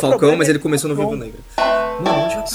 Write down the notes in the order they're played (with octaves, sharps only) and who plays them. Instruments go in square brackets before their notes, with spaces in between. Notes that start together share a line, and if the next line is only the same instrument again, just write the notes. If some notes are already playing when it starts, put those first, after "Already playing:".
[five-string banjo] A3 C4 B4 E5
E4 A4 D5